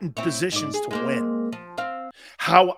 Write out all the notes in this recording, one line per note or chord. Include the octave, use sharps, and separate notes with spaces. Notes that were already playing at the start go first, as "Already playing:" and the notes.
C4 E4 C#5
G#2 D5
G#4
G#3 A#3 C4
F3
C4 C5 F5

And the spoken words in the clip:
in positions to win. How